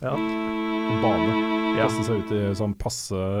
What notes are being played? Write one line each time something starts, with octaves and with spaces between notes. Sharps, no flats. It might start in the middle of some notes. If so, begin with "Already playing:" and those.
A3 E4